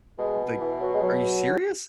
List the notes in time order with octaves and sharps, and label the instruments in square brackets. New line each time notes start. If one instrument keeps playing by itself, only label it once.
[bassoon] B2 [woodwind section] G#3
[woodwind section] E3
F#3
G#3
F#3